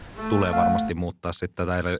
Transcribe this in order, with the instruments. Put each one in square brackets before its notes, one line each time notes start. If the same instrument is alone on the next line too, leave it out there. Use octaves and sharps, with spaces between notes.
[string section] A3
[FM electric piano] F5 F#5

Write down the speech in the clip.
tulee varmasti muuttaa sitten tätä